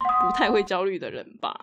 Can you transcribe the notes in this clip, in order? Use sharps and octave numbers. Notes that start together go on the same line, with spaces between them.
F#5 C6 D#6